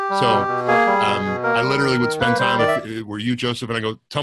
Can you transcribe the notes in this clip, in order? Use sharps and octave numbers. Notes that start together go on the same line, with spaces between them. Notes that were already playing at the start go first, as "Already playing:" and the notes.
Already playing: G4
G3
B2
B2
A#3 G#4
G3
B2
B2
A#3 A#4
G3
D#3
D#3
A#3 B4
G3 C5
D#3 D5
E5